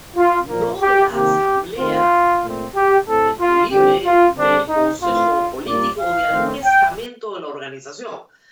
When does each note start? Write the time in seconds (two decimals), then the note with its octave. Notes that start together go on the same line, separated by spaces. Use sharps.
0.16 F4
0.48 A#2 F3 A#3
0.81 G4
1.13 C3 D#3 A#3 G4
1.78 D#3 A3 C4 F4
2.43 A#2 A3 C4
2.75 G4
3.07 A2 A3 C4 A4
3.40 F4
3.72 D3 G3 C4 G4
4.04 F4
4.36 D3 G3 C4 D4
4.68 D#4
5.01 A2 A3 C4 F4
5.66 A#2 G3 A#3 D5
5.98 F5
6.30 D#3 A3 C4
6.64 G5